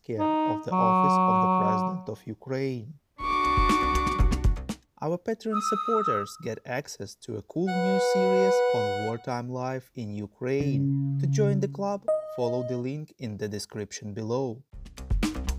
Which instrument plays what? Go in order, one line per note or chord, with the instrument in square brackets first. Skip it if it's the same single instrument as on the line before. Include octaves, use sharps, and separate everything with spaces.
[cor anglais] D#4
F#3
[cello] D4 F#4 [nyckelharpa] C#6 D6
[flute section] D#6 E6
[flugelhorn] B4 [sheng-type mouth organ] F#5
[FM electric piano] C#3
D#5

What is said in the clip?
Care of the Office of the President of Ukraine. Our Patreon supporters get access to a cool new series on wartime life in Ukraine. To join the club, follow the link in the description below.